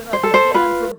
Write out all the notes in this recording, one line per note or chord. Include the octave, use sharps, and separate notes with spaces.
C5
A4
C5
F4 B4